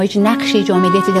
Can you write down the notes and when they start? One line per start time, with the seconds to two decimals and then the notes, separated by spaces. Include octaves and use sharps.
0.19 C#4
0.74 F#4